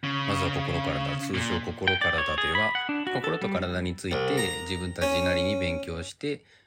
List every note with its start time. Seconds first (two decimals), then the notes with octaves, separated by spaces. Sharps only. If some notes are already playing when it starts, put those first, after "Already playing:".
0.04 C#3
1.34 A#2
1.88 G5
2.01 D5
2.18 C#5
2.38 G#4
2.55 B5
2.75 F#5
2.89 D4
3.07 F#4
3.24 A4
3.41 G3
4.11 C2
4.38 A#5
5.02 C#4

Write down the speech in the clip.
まずは心からだ、通称心からだでは、心と体について自分たちなりに勉強して、